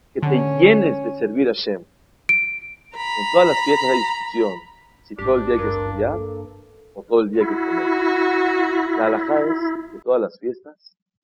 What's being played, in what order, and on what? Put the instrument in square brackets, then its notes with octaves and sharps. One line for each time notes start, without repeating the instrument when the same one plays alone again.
[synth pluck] D3 [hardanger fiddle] C#4
[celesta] D7
[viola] A#5 B5
[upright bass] D1 G#1 [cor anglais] D4 [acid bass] G4
[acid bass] G2 [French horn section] A#4
[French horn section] A#3 A4
[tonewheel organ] E4 [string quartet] F#4